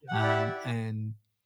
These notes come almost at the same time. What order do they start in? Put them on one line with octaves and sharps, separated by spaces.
F#5 G4 E4 D5 E5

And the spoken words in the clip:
Um, and